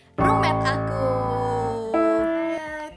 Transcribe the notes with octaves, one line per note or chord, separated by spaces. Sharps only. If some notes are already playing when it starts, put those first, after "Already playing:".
A1 C#6
E4